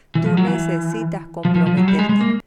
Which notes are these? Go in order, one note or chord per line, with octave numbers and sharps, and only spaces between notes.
E3
F3
F#3
E3
F3
F3
F3
F#3
G3
G#3
G#3
A#3